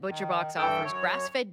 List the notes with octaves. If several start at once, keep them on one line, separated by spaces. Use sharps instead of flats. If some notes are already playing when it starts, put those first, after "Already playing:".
D#3
G2 E3 A4 G5
F#2 C#5